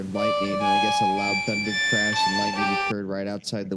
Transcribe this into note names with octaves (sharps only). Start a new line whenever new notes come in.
D5
G#5
D7
A6
A5
G4